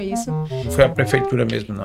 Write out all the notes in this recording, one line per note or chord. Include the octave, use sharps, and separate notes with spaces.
A#3
D#3
C3
E2
E3
G#2
G4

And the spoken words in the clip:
isso. Não foi a prefeitura mesmo, não.